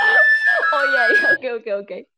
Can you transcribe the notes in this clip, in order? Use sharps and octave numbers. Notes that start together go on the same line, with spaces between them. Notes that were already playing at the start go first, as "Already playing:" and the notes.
Already playing: A6
G#6
E6
F#6
G#6
G#6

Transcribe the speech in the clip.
oh iya iya oke oke oke.